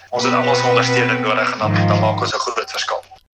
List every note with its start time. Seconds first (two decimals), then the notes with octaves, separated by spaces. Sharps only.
0.17 B2 B3 C4 B4
1.62 G#2 D#3 F3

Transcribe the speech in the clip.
Ons het almal se ondersteuning nodig en dan dan maak ons 'n groot verskil.